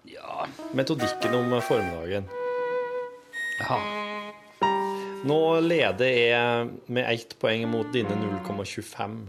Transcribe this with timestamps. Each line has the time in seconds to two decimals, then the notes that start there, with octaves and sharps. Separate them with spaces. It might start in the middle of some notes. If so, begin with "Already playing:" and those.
0.59 D#4 E4
1.00 F#4 D#5 F#5
1.21 C4 F4 G4 D#5
1.59 E5 G5 C#6
2.31 B4
3.34 A#6
3.72 G#3
4.62 G3 A#5
7.62 D4
8.01 F#3 F4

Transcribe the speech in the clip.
Ja, Metodikken om formiddagen. ja. Nå leder jeg med ett poeng mot dine 0,25,